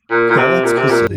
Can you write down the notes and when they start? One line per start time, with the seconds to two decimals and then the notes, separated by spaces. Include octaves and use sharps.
0.11 A#2
0.30 A#2
0.37 C3
0.63 A#2
0.77 C3
0.89 A#2